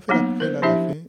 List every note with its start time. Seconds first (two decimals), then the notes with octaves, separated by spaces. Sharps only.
0.09 F#3 A#3 B3 D#4
0.40 A#4 C5
0.62 F3 D4 E4 G4 C5 E5